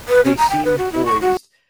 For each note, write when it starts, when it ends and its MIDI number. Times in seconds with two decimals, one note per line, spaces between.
0.08 0.21 71
0.25 0.33 61
0.38 0.49 82
0.50 0.64 79
0.65 0.75 71
0.78 0.91 66
0.92 1.03 64
1.06 1.17 85
1.21 1.33 66